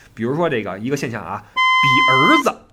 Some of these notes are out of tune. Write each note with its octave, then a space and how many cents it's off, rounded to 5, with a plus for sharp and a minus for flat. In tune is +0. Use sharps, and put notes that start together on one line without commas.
C6 -25